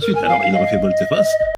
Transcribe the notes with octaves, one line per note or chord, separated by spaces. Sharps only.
A#4
G#5
F5
F5
D#5